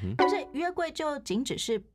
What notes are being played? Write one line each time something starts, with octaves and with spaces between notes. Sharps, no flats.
D4 F#4 F#5 B5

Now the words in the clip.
可是约柜就仅只是。